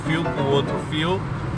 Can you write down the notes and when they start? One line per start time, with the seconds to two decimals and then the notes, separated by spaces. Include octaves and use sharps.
0.06 E3 C#4 D4
0.24 C4 F#4 B4 E5 F5 A5
0.37 A1 E2 C#5 A#5
0.51 E3 A#3 B3 D4
0.66 F#3 A#3 D4 D#4 A4 C#5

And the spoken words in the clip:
fio com outro fio